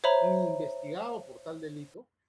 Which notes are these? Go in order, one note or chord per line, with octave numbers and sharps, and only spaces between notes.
C5 C#5 E5 A#5 B5